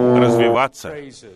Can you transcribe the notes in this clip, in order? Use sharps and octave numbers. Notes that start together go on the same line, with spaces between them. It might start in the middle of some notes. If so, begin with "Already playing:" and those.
Already playing: B2
A#2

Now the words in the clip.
развиваться.